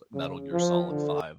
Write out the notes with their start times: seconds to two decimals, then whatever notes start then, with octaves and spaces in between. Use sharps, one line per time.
0.15 C#3
0.52 F3
0.90 D3